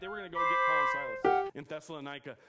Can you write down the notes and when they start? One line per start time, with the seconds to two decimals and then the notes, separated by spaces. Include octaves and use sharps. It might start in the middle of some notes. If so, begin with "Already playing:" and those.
0.03 F5
0.36 C5 B5 D6
1.25 G4 F5 F#5